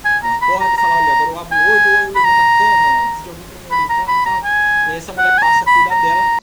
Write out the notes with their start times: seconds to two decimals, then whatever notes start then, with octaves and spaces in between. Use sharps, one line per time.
0.05 G#5
0.23 A#5
0.42 B5
0.60 A#5
0.78 A#5
1.52 G#5
2.15 B5
2.24 A#5
3.71 B5
3.89 A#5
4.08 B5
4.26 A#5
4.44 G#5
5.18 F#5
5.38 G#5
5.42 A#5
5.67 B5
5.91 A#5